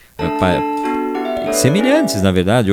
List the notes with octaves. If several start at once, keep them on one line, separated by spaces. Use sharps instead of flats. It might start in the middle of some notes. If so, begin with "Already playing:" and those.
A3 D4 A4 A5
A5
D4 A4 A5
B3 D4 F#4 A4
B3 E4 G4 F#5
E5
D5
A3 D4 A4 C#5
B4
C#5
D5
C#4 E4 G4 D5
E5